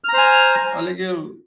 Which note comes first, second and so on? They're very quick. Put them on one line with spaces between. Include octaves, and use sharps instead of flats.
F6 A#5 C5 G#5